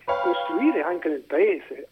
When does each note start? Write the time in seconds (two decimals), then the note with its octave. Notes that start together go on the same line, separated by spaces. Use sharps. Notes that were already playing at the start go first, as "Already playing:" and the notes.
0.07 B4 C#5 F5 G5 B5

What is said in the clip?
costruire anche nel paese.